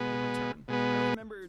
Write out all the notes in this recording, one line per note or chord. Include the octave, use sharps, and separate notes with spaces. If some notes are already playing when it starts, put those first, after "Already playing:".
Already playing: B2 G#3 B3
B2 G#3 B3